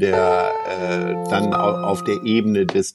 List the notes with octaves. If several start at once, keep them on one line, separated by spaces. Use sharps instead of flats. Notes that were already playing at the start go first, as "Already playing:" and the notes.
A4
F3
D#6